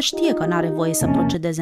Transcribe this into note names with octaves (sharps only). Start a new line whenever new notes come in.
D#4 F4 G4
F2 C3 A#3 C#4 A5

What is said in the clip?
știe că n-are voie să procedeze